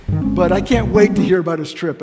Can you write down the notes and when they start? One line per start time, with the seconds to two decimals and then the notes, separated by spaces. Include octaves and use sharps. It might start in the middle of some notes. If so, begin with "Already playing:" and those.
0.08 G2 D#3
0.21 G1 G#3 C4 C#4
0.73 C2 A#2
0.94 F#3 G3 A#3 C4
1.16 G3 A3 B3 C#4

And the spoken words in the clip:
But I can't wait to hear about his trip.